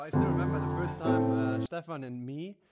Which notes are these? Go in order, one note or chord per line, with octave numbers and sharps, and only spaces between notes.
F1 F2 D3
A2 A3 C4 A4